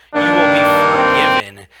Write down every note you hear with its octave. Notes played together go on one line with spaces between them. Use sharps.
G2 D#3 A#3 D4
C4